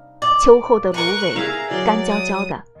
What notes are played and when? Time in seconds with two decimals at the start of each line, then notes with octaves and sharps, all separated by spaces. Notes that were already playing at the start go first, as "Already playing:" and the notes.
0.22 D5
0.94 A#4 B4 C#6 F#6
1.36 G#4 E5 F5 A#5
1.71 F#3 D5
2.09 D#6